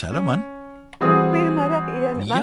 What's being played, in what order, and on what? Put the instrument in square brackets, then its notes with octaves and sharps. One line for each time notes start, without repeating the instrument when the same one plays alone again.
[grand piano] C#4
E3 G3 C4 F#4 G#4 D#6